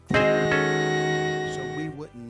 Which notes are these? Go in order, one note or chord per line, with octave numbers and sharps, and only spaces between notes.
D#3 G#3 C4 F#4 G#4 C5 A#6
C#4 A4